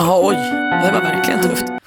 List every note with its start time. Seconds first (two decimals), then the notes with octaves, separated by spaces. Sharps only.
0.21 D4
0.29 B3 F#5
0.51 D4
0.71 F3
0.93 F#3
1.13 F#3
1.42 B3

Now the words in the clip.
Ja, oj. Det var verkligen tufft.